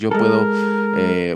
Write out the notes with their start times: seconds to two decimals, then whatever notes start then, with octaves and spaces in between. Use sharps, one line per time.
0.11 G#3 A4 A#4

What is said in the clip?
Yo puedo eh,